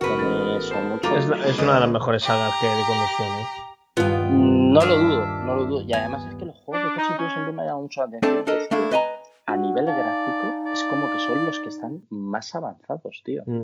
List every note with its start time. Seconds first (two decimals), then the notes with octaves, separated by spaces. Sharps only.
0.01 F#1 B3 F#4 G#4 A#4 B4 C#6
0.19 A1 A3 A6
0.71 C5 A5
1.03 D#3 F#3 A3 D#4 F4 A#5 D6
1.44 G#3 A#3 B3
1.58 D2 G#2 C#3 C#4 B4 D#5
2.22 G4 A#5
3.97 D#1 G2 B3 F4 G5 D#7
4.80 A#3 D4 E5
5.93 B3 G#5
6.72 D4
6.97 D#4
7.18 C#4
8.22 A3 C4 D4 A4 D5 A5
8.47 D4 A4 A#4 D#5
8.71 A3 A#3 D4 E4
8.91 B4 D#5 G#5 A#5
9.48 D4 F4 F#4 F#5
9.87 D#4 D5 F5 G#5 A5
10.66 D5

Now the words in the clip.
que me son mucho. Es, es una de las mejores sagas que hay de conducción, ¿eh? No lo dudo, no lo dudo. Y además es que los juegos de coche, tío, siempre me ha llamado mucho la atención, que es que a nivel gráfico es como que son los que están más avanzados, tío, mm.